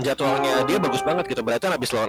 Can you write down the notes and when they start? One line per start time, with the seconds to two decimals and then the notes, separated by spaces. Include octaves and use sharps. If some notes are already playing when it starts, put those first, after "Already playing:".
0.22 C#3 C#4 G4
0.38 F4
0.52 C3 C4 G#4
0.67 C3 C4 G#4
0.83 G#3 G4